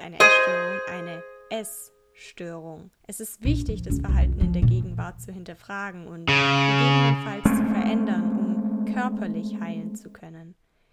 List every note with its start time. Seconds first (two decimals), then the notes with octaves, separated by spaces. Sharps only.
0.20 G#4 C5 D#5
3.45 A#1
3.68 F3
3.90 C#2
4.09 C2
4.21 F2
4.41 F3
4.62 A#2
6.28 C#3
7.45 G#3 A3 C4 C#4